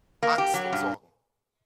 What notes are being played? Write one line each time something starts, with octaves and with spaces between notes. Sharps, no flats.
A#3
G4
F#3
G2